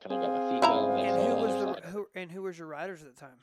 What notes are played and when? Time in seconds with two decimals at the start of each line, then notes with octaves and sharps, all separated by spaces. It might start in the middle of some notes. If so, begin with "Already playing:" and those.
0.10 C4 G#4 F5
0.62 G#2 C#3 G3 E4 C5 A#5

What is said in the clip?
kind of got my feet wet. Like and who the was the who and who was your riders at the time?